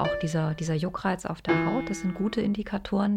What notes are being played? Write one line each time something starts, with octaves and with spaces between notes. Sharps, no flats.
D5
E3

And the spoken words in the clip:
auch dieser, dieser Juckreiz auf der Haut. Das sind gute Indikatoren